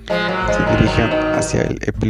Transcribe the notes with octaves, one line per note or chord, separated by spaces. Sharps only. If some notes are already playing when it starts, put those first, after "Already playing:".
F3 G#3
F#3 A#3
F3 G#3
D#3 F#3
D#3 F#3
B2 D#3